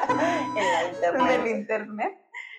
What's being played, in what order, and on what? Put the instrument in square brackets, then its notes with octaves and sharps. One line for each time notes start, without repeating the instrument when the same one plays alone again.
[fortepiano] B1 G2 C4 [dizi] B5
[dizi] C#5
[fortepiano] E2 C5 [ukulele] D#4 B5 [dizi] G5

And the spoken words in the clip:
en la Internet. En el Internet,